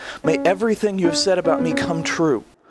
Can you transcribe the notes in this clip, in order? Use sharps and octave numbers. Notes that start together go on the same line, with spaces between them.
C#4
D4
C#4
B3
C#4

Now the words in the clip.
May everything you have said about me come true.